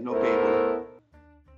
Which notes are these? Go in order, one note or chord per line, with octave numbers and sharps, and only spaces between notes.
A3 B3 E4 A4 A#4 C5